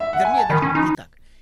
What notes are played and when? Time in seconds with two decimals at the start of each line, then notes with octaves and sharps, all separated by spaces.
0.00 E5
0.13 F#5
0.25 G#5
0.38 A5
0.50 D#3 B5
0.62 C#4
0.75 D#4